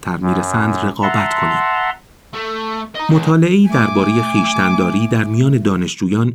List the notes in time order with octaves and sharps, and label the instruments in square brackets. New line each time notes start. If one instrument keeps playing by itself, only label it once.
[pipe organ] F#2
E5 F#5 A5 A#5 C6
[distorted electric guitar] A3
D#5 A#5
C#2
[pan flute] A3 [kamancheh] G#5 D6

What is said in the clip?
تر می‌رسند رقابت کنیم. مطالعه‌ای درباره خیشتنداری در میان دانشجویان